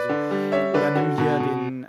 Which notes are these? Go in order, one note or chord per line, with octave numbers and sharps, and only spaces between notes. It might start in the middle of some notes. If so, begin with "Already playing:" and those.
Already playing: B4 D5
D3
G3
C#4 C#5 E5
D3 B4 D5
D3 F#4
B2 F#4
B2